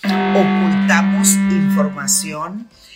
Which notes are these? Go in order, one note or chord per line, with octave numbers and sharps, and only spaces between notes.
G3 F#5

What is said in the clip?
ocultamos información,